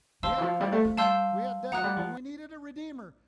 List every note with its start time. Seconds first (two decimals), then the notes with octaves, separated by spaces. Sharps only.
0.23 D#3 C5 F5 A5 C6 E6
0.38 E3
0.42 F3
0.61 G3
0.72 A3
0.85 A3
0.97 G3 F5 A5 C6 E6 G6
1.72 F#3 F#5 A#5 D#6 F#6
1.84 G3
1.97 F3